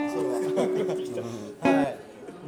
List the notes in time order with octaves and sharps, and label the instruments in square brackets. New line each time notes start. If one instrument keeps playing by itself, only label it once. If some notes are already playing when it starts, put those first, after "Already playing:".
Already playing: [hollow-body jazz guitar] D4
[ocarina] F#4
[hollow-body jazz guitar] C#4 [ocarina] F#4